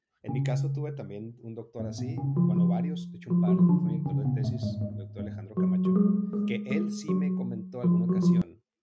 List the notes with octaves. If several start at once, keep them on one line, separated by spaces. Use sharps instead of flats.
C#3
A2
B2
C#3
F3
F3
F3
F#3
F3
D3
C#3
B2
A2
G#2
G#2
G#2
F#3
F#3
G#3
G#3
G#3
F#3
F3
F#3
F3